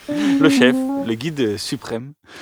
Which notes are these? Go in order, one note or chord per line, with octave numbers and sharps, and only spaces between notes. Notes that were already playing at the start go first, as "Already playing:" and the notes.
D4
C#4
C#4
B3
C4
C#4